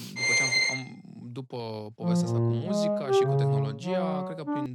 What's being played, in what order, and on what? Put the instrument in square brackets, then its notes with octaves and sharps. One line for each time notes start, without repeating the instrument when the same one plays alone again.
[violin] C7
[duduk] F3
A#2
G#3
G4
C#3
F#3
D4